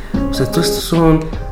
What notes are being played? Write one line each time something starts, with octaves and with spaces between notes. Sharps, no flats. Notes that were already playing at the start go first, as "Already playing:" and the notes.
C#4
G#3
G#4